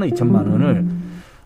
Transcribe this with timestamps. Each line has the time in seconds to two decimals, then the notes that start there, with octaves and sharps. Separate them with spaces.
0.12 F4
0.21 D#3
0.30 G3
0.39 D4
0.48 F3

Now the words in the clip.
원, 이천만 원을